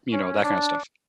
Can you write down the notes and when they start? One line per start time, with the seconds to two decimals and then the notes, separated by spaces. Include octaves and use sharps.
0.13 C#4
0.44 D4